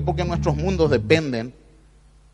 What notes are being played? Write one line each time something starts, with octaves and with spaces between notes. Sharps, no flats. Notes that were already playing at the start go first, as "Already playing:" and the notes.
Already playing: D2 D3
A3
D2 D3 G#3
A3
G#1 G#2 A3